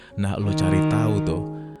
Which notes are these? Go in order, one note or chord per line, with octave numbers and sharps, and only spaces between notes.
D#3